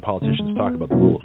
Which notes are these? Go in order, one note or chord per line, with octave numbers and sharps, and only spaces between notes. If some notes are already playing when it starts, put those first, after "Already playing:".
C#3 A3
G#3
B3
B2 F#3 A#3 C#4 E4 F#4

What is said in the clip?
politicians talk about the rule of